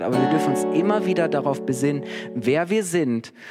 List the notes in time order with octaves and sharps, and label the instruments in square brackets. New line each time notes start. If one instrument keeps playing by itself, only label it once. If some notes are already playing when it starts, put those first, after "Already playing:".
[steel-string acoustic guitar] F#3 A3 C#4 D4 F#4